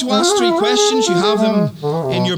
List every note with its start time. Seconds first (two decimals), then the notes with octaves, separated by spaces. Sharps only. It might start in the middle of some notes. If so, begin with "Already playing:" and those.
0.10 G#3
0.20 F4
0.30 G#4
0.40 F4
0.51 E4
0.61 G#4
0.76 G#4
0.91 A4
1.07 F4
1.22 G#4
1.37 A3
1.52 G#3
1.83 D3
1.94 E3
2.04 C3
2.14 B2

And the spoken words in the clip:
to ask three questions. You have them in your